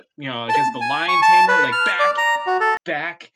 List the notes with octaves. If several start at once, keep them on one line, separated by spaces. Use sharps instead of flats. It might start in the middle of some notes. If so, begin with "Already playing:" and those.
A5
G#5
C#6
A5
B4
F6
D5
A#5
F#4
A4